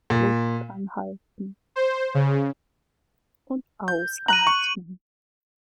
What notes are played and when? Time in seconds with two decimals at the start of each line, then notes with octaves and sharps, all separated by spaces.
0.10 A#2
1.76 C5
2.15 C#3
3.88 G6
4.28 A#5 F#6 D#7 F#7
4.47 C#6